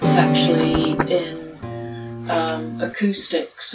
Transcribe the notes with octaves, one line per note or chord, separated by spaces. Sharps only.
D3 D#3 G3 B3 C#4 D4
A#2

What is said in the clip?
was actually in um, acoustics